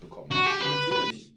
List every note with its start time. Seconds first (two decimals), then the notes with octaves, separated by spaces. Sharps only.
0.31 F#4
0.46 G4
0.61 B4
0.91 B4